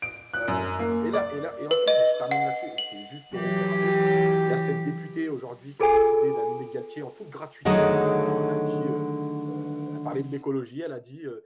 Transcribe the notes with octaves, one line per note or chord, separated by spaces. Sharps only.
D7
F#6
F#2
A#3
D5
B4
D#5
F#5
F#7
E3 F#3 G4
F4 G#4 A4 G#5
D3 D#3 F#3 A3 G#4 D#5